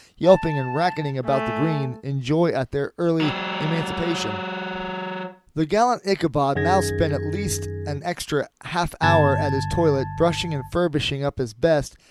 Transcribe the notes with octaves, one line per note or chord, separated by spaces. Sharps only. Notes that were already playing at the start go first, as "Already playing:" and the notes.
A5
A3 G#5
F#3 G4
F#2 D#3 G#4 G#6 A#6
G1 A5 G#6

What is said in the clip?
yelping and racketing about the green in joy at their early emancipation. The gallant Ichabod now spent at least an extra half hour at his toilet, brushing and furbishing up his best,